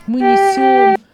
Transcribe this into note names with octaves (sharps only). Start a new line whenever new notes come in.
G4
G4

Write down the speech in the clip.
мы несем